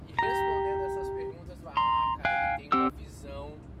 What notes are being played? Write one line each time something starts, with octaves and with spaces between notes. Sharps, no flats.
G4 A#5
A#5 C6
F5 G5 G#5 F#6
C4 G4 F#5 E6